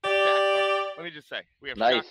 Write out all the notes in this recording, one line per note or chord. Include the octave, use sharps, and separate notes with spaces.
G4 D5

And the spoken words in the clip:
Stack card. Let me just say, we have Nice.